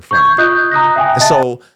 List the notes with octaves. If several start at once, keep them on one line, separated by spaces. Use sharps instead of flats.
C#6 G6 G#6
F4 D#5 D#6 F#6 G6
A#5 D#6 F#6 A#6
E5 G5 G#5
D#5 A5 A6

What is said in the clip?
front of you. And so